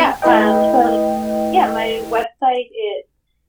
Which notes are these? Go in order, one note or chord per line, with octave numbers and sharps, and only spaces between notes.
A3 E4 B4 D#5 G5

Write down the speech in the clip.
Yeah. Um, so, yeah, my website is